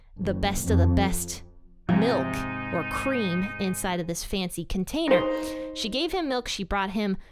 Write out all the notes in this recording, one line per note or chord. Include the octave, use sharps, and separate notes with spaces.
F#1
F2
G#2 C3 F3 D#4
D#4 C5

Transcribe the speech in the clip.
the best of the best milk or cream inside of this fancy container. She gave him milk, she brought him